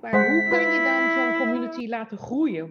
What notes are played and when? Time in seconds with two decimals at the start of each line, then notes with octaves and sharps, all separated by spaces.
0.13 G#3 C5 F#5 B6
0.51 E4 F4 B4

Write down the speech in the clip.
Maar hoe kan je dan zo'n community laten groeien?